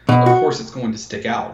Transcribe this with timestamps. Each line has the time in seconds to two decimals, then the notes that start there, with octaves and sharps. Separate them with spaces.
0.09 B2
0.26 F#4